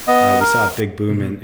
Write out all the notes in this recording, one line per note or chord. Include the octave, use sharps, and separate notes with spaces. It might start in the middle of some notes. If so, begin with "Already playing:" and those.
B3 D#5
A#4